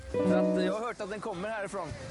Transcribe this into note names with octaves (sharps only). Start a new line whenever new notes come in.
F#3 D4 D#4 B4